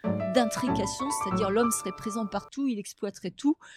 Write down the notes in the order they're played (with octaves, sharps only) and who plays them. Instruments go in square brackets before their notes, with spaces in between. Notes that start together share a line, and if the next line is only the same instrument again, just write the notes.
[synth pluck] G#2 F#3 A3 [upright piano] D5
[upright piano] E5
D5
B5
[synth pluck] B1 A2 F#3 C#4 [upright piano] A5
[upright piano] B5
C#6
A5
B5
D6
[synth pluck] A1 A2 F#3 [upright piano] E6
[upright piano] D6
E6
D6